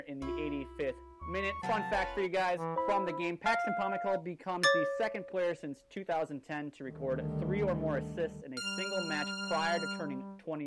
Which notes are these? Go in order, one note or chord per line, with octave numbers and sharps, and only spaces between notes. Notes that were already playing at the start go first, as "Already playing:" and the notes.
C2 E4 F4 G4
D#2 C#6
C3 F3 F#3 A#4 F#5 A5
F1 C#4 F4 B4
E3
E4 C5 B5
F5
C#5 D6 A6
D2 D3 D#3 G3 A3
G3 F6